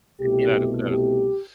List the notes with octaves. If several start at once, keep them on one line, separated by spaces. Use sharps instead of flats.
C2 B2 A3 G4
G4